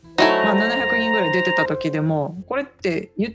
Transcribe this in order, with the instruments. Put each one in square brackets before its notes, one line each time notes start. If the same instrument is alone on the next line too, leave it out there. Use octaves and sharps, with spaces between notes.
[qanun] F#3 A3 [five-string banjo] D#4 E4 G#5 [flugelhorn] C5 [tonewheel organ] A#5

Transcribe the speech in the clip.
まあ、700人ぐらい出てた時でもこれって